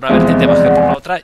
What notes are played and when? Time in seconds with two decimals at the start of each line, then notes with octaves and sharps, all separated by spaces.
0.09 E2 C3 F3 G#3 C4 E5
0.28 D#5
0.47 D5
0.66 F#5
0.77 G#5